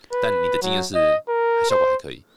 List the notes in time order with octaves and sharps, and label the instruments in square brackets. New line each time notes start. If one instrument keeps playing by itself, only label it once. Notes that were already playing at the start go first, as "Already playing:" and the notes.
[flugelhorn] B4
F#3
D#5
A#4
C5